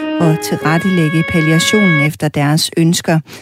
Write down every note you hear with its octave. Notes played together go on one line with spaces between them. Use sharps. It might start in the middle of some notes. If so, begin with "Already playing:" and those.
Already playing: D#4
G#4
C#5